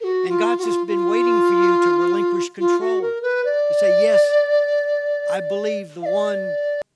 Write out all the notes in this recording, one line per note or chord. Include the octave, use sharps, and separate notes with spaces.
A#4
F#4
F4
F#4
F4
F4
F4
F#4
A#4
B4
D5
F5
D5